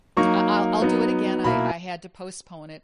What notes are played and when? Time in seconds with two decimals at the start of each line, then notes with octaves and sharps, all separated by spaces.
0.17 F#3 A#3 D#4 C#6
0.81 F#3 B3 D#4
1.44 B2 A#3 E4 B5